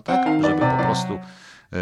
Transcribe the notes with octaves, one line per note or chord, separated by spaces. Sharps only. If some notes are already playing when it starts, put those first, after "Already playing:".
C4 F#5
D#3 F5
B3 D5
C3 D5
F#3 D5